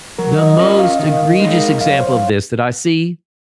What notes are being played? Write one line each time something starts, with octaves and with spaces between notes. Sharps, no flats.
F#3 A#4
D#5
C#4 F4 A#4 D#5
F5
D#3 D#5
G#3 D#4 A#4
F#2 F5
C#5
C5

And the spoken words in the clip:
The most egregious example of this that I see